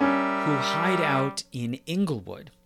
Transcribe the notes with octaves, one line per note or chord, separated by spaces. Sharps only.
G3 C#4 A#4 E5